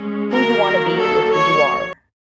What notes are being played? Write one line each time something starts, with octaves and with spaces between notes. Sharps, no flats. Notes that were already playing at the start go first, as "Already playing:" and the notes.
Already playing: G#3 C#4
D#3 F#3 A#3 A#4
A4
C#5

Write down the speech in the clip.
who you want to be with who you are.